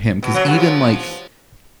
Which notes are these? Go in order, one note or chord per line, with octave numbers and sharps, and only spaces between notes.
B2
F#3
G2
F3